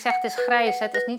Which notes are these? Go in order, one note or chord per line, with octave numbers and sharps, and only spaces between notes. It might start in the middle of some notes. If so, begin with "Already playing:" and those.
F#5
B4
F#5
B4 A#6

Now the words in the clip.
zeg het is grijs, het is niet